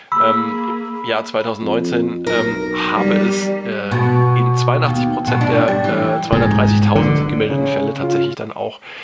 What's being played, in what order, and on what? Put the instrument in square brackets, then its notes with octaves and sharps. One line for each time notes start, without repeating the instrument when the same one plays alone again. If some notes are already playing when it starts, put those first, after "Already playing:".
[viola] A#3 G#4 [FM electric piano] B5 [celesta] E6
[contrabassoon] F2
[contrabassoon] B1 [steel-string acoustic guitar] A#4
[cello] G3
[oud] B2
D#2
B2
D4
G3
E3
[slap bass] G#2
D3
[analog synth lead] C#3
F4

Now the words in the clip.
Ähm, Jahr 2019 ähm, habe es äh, in 82 Prozent der äh, 230.000 gemeldeten Fälle tatsächlich dann auch